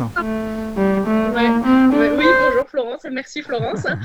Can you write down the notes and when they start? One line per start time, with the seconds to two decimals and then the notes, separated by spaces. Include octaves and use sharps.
0.21 A3
0.77 G3
1.07 A3
1.35 A#3
1.64 C4
1.93 D4
2.22 C5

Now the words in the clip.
Été... Ouais, ouais, oui, bonjour Florence, et merci Florence,